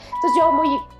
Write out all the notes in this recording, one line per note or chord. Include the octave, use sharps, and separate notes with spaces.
B5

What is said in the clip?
Entonces yo muy